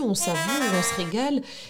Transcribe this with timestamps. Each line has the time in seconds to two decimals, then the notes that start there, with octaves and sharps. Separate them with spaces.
0.21 F4
0.34 E4
0.47 C#4
0.60 C4
0.72 A#3